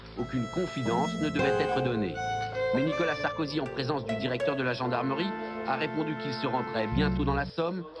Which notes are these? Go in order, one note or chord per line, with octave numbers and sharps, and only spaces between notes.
E5
F3 A3 A#3
G#4 C5 F#5 G5
F#5
C5
D5
G4
E5
C#5
A3 F4 A4
C2 F#3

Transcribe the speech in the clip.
aucune confidence ne devait être donnée. Mais Nicolas Sarkozy, en présence du directeur de la gendarmerie, a répondu qu'il se rendrait bientôt dans la Somme